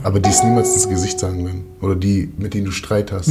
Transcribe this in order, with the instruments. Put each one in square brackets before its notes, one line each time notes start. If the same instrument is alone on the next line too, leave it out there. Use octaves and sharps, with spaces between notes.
[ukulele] F#4 F#5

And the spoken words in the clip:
Aber die es niemals ins Gesicht sagen werden. Oder die, mit denen du Streit hast.